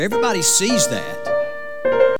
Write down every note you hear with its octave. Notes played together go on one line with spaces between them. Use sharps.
A#4
D5
D5
C5
A#4
C5